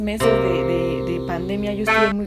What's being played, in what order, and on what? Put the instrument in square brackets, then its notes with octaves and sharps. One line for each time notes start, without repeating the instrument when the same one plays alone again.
[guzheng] C3 A#3
[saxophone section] A3